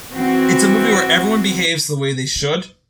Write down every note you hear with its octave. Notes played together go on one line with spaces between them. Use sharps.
E3 C4 F#4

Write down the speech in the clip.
it's a movie where everyone behaves the way they should.